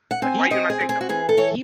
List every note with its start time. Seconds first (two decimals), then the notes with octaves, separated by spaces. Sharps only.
0.11 F#5
0.22 C4 G#5
0.51 C4 D#5
0.70 G#4
0.81 C4
0.89 G#4
1.01 F#4
1.09 E3 G#4
1.29 A4
1.37 E3 C#5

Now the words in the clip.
Like, why are you in my sanctum?" he